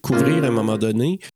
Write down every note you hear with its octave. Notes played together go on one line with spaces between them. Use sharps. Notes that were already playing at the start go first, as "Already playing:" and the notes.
C#3 A#3 F4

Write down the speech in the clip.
couvrir à un moment donné.